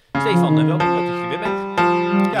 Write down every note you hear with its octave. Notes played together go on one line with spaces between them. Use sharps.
C#3
F3
D#3
F3
G3
F3
G3